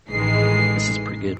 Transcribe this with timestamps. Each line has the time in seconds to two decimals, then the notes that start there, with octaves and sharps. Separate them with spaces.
0.11 A1 D#3 E3 G#3 C7